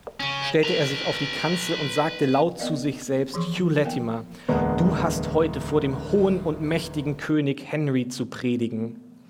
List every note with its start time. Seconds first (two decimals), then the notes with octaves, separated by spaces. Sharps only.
0.20 C#3 C#4
0.63 B4 A#5
2.60 B3 C4 A#4 D5 D#5 F5
3.34 E3 F3 G#4 C6 C#6
3.85 A#3 B3 A#4 F5 G5 G#5
4.48 D1 E2 G#3 A#3 B3 D4